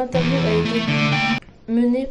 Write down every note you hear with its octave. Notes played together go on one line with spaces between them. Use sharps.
E2 E3
A3
D3
A#3 G5